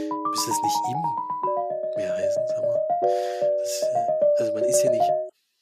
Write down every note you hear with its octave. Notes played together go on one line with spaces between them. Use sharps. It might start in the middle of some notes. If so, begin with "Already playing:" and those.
Already playing: D#4 G#4 D5
B5
D6
B5
A#5
G#5
A#5
F#5
G#5
A#5
B5
B5
F#4 D5 B5
F5
D#5
D#5
D#5
D#5
D5
D#5
D#5
D5
D#5
F5
F#4 B4 D5 F5
D5
D#5
F5
D#5
D5
F#4 D5
D5
D#5
F5
D#5